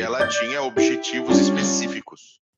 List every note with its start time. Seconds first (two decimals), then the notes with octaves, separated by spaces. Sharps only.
0.20 D5 G6
0.76 E4 G4
1.28 G3 C#4 D4 F4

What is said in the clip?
e ela tinha objetivos específicos.